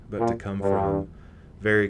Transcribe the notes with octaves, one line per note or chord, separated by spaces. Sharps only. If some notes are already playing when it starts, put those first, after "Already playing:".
A#2
G2